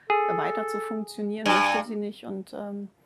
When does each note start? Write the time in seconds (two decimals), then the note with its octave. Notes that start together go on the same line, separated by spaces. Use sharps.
0.10 G#4 A4
1.46 G2 G#5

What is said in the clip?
weiter zu funktionieren, möchte sie nicht und ähm,